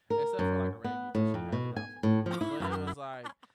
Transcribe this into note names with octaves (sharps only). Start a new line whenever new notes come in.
A#4
F#2
B3
A2
F2
B2
G#5
A2
F3
E4
F#2